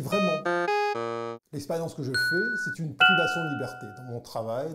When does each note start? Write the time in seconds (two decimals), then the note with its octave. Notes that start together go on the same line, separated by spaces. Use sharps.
0.12 D#5
0.46 F3
0.67 G#4
0.94 A#2
2.14 F#6
3.00 F#5 F6 F#6 E7 F#7